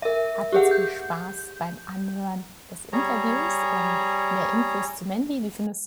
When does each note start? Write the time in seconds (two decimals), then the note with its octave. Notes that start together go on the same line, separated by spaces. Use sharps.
0.02 A#4 E5
0.53 G4 G#4 F#5
0.71 G6
2.93 G3 G#4 C#5 A#5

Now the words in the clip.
hab jetzt viel Spaß beim Anhören des Interviews und mehr Infos zu Mandy, die findest